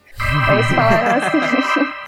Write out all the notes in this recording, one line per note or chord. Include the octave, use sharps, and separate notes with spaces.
D5 D#5 G5 B5 C6 E6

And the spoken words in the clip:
Aí eles falaram assim...